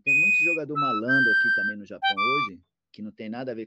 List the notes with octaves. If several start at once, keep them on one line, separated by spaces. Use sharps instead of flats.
D#7
E6
G6
G5
D6